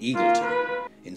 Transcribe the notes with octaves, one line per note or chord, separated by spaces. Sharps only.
A#3 F4
B4